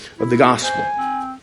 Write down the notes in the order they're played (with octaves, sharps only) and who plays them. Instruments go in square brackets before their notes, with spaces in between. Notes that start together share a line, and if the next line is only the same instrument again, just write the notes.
[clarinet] E4
[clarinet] C5 [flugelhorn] G#5
[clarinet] C4